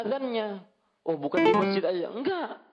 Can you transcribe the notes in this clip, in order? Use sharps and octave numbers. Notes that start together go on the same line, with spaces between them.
E4
A4
G#3
G3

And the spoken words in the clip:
azannya. Oh bukan di masjid aja. Enggak.